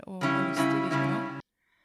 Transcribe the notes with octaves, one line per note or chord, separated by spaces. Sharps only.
C#3 G3 C#4 E4
C#3 G3 C#4 E4
C#3 G3 C#4 E4